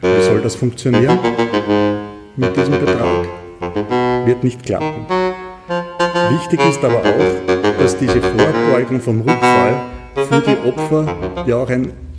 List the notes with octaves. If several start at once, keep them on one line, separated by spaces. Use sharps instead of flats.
F#2
G#2
B2
A#2
A#2
G#2
G#2
F#2
F#2
F#2
F#2
F2
F2
G#2
B2
D#3
F#3
F3
F3
F3
C#3
A#2
G#2
F#2
F#2
G#2
F#2
F#2
F#2
G#2
A#2
B2
B2
C#3
A#3
G#3
D#3
F2
F#2
F3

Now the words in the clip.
Wie soll das funktionieren mit diesem Betrag? Wird nicht klappen. Wichtig ist aber auch, dass diese Vorbeugung vom Rückfall für die Opfer ja auch ein